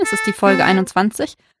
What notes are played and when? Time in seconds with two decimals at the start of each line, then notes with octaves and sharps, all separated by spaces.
0.04 A4
0.46 C4 A4